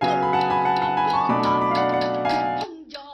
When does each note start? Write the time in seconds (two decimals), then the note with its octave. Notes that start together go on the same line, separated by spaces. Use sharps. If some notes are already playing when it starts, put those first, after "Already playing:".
0.01 C#3 F#3 B3 F5 G#5
0.23 B5
0.33 F#5 A5
0.50 G#5 B5
0.65 F#5 A5
0.81 F#5 A5
0.97 G#5 B5
1.13 A5 C#6
1.29 B2 F#3 A3 D4 B5 D6
1.45 B5 D6
1.61 B5 D6
1.71 F5
1.77 D5 F#5
1.92 D5 F#5
2.25 F5 G#5